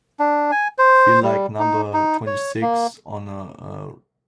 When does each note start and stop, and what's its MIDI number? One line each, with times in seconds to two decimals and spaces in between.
0.19 0.51 62
0.52 0.68 80
0.78 1.20 72
1.23 1.46 55
1.59 1.81 63
1.94 2.17 63
2.27 2.52 73
2.62 2.87 58